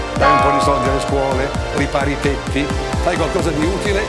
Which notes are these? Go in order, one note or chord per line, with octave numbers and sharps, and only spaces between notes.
D#5 F5 G#5 C#6